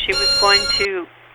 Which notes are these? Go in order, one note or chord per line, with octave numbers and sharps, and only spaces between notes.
C#5 F6